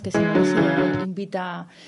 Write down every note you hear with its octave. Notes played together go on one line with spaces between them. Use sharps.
E3 G#3
D3 F#3
C#3 E3
D3 F#3